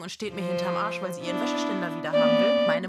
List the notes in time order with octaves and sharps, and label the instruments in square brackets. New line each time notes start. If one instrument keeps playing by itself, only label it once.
[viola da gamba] F3 C5
B3 D4 E4
[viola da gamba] A#3 B3 C#4 [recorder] D5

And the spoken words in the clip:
und steht mir hinterm Arsch, weil sie ihren Wäscheständer wieder haben will? Meine